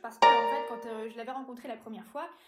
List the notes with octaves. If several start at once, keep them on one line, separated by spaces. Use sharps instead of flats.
A#4 D5 A#5